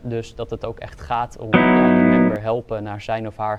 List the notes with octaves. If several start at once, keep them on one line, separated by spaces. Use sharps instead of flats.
F#3 B3 D#4 E4